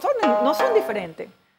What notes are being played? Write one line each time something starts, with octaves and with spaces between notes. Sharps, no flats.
G#3
C3